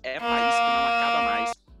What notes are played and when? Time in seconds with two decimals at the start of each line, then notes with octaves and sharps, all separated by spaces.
0.21 A#3